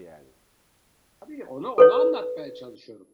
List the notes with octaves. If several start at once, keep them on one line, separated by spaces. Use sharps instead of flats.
A4 B4 C#5